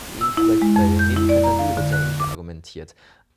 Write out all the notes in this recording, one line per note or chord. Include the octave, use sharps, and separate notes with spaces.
E6
E4
G#3
F2
G6
E4
D5
A#5
F5
D3
F#6
D6